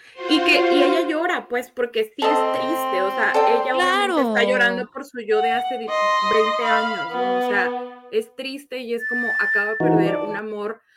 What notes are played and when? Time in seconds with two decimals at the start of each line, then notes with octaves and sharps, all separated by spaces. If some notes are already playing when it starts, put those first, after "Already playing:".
0.13 F4 F#4 C5 C6
2.22 C4 A4 D#5
3.34 A4 D5 G5
5.33 F#5
5.89 D#5 C6
6.62 F5 B5
7.11 B3
9.00 A6
9.80 E3 D#4 F#4 C5
10.06 D5 A5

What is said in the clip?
Y que, y ella llora, pues, porque sí es triste, o sea, ella obviamente está llorando por su yo de hace 20 años, ¿no? O sea, es triste y es como acaba de perder un amor.